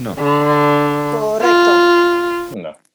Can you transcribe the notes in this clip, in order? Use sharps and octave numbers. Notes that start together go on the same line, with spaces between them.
D3
F4